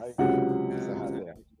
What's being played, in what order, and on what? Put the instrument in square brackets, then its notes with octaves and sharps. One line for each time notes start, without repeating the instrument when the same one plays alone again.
[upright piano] C#2 C3 F#3 F#5